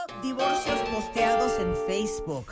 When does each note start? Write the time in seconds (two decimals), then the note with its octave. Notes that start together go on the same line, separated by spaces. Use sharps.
0.09 A#2
0.39 D#2 F3 F#3 F#4 D#5 G5
0.65 F#3 G3 A3 A#3
0.85 A5
1.16 A#3 D4 G4 A4 F5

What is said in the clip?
divorcios posteados en Facebook.